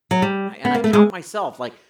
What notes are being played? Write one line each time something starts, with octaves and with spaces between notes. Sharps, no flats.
F#3
G3
B3
A#3
A3
G#3